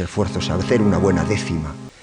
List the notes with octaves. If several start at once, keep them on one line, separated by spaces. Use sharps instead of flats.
C3 G#3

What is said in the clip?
esfuerzos a hacer una buena décima